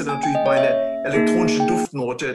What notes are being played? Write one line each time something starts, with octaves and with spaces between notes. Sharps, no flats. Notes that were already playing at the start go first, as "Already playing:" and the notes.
Already playing: A#3 C#4 G#4
G#5
G5
D#5
C#5
E5
A#3 D#4 G#4
G5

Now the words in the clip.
er natürlich meine elektronische Duftnote.